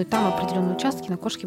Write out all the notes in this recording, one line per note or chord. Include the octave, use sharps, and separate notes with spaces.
E2 A3 G4 F#5 G5 A5 A#5